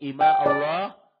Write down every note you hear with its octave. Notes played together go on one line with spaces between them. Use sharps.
G5
D5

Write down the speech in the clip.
ima Allah